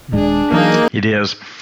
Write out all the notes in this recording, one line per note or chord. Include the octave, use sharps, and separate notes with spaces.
D#1 G#3 D4 G#4
E3 F#3 A#3 D#4 G#4 D#5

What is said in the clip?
Hmm. It is